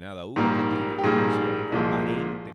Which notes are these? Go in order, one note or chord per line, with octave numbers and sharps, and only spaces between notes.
A#1 G#2 G3 A#3
G4
A#1 G#2 G3 A#3 G#4
C2 A#2 F3 G#3